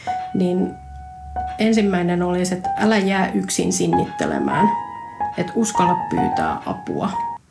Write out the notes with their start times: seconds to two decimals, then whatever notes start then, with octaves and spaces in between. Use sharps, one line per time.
0.07 F#5
1.36 F#5
2.64 G5
3.93 G#5
4.51 B5
4.57 A#5
5.20 G#5
5.75 A#5
5.85 A5
6.00 G#5
6.17 F#5
6.32 G5
6.48 G#5
7.13 A#5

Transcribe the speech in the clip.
Niin ensimmäinen olisi, että älä jää yksin sinnittelemään, että uskalla pyytää apua.